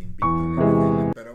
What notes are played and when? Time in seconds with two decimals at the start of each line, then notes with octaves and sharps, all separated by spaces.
0.22 E2 C#6
0.57 C3 E3 G#3